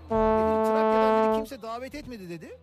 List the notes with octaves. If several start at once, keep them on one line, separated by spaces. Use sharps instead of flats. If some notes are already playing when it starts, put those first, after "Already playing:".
A3